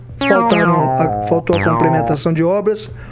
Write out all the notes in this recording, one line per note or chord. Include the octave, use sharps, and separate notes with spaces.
C#4
A#3
G#3
F3
C3
G#2
G2
A#2
C3
A#2